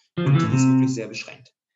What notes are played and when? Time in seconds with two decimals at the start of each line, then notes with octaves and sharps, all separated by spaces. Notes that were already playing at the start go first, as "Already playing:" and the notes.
0.18 F3
0.26 C#3
0.35 E3
0.43 A2
0.52 C3